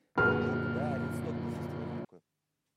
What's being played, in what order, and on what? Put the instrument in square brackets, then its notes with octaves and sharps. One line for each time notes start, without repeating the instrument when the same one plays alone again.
[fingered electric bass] F#2 A#2 D3 [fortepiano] F#4 G#4 B4 [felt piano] F6